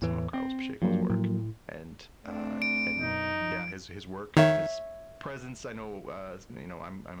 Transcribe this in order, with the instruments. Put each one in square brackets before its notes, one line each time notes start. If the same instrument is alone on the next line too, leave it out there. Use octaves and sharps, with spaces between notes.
[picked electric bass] E2 A2 E3
C4
[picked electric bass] G2 [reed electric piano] F3 F#3 A#3
[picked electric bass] A2
[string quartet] A3 C4 D4
[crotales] D7
[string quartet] F#2 B2 [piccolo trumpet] D#4
[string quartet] F3
[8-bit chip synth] D#3 [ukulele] C#5 E5